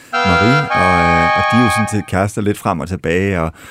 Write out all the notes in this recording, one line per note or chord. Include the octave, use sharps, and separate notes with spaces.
B3 F5 G5 E6 F6 G6
D#5 G5 G#5 C#6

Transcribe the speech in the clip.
Marie, og, øh, og de er jo sådan set kærester lidt frem og tilbage, og,